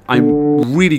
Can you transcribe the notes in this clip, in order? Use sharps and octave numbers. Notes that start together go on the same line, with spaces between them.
D3